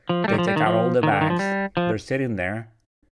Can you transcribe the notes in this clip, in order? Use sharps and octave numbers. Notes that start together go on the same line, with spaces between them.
F3
A3
G3
D#3
F3
G3
D#3
F3
D#3
D3
D#3
F3
G3
F3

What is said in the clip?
they take out all the bags, they're sitting there.